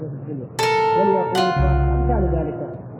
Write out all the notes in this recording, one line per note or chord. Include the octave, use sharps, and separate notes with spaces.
A4 A#4
F4 F#5
C2 C#3